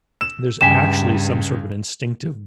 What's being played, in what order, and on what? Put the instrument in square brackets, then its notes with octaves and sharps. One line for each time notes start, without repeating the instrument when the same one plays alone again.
[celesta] E6 [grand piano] E7
[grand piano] C#2 G5 G#5 [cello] G2 [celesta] B6 E7